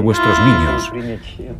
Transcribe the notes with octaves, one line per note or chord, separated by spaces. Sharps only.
E4 F4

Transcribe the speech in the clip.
vuestros niños